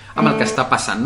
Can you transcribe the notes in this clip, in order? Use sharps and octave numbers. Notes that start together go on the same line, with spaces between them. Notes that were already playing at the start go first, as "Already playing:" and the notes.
A3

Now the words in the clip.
amb el que està passant.